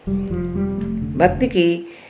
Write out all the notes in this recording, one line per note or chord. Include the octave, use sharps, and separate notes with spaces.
F1 G3
F1 F3
F2 G3
F1 A3
D3
F1